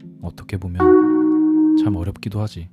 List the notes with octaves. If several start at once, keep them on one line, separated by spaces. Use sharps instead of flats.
D#4 F#4